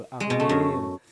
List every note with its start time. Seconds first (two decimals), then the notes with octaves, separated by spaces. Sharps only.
0.20 G#3
0.30 B2
0.40 A3
0.49 F#2